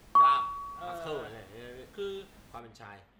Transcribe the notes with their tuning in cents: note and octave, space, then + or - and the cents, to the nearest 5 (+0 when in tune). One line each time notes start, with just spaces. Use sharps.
C#6 +30